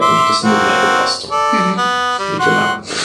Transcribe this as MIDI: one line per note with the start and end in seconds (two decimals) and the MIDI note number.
0.01 0.36 76
0.01 0.36 84
0.01 0.36 86
0.44 1.15 58
0.44 1.15 60
0.44 1.15 66
1.31 1.72 69
1.31 1.72 74
1.77 2.17 59
2.19 2.39 55
2.39 2.73 66
2.39 2.73 78
2.39 2.73 84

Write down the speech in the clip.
tym, że to jest nudne po prostu. Mhm. I tyle.